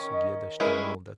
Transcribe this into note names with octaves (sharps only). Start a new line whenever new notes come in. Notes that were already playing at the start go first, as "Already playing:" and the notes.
Already playing: D#3 C#4
D#5
G#3 C#4 E4 G#4 A#4 B4